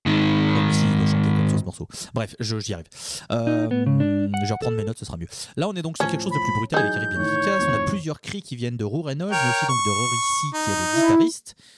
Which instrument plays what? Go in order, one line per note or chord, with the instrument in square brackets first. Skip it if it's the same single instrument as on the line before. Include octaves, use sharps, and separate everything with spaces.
[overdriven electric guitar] G#2 D#3
[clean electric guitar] D#4
B3
C#3
D4
F#5
A4
[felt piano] A2 F3 A5 [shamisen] C#4
[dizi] B5
[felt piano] E3 F#3 [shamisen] D#4 G#4 [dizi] G6
[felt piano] A2 D#3 E3 [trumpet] C#5
[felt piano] F2 A2 D#3
[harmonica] A#4 C#5 G5
C#6
D#4
[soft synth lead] E4